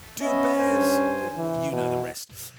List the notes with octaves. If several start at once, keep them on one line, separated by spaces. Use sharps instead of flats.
B3 C#4 D#5 E5
G2 C5 G#5
E3
B2 E3